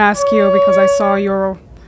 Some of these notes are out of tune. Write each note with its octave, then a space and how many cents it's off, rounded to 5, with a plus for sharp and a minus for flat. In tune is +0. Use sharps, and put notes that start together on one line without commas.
C#5 +25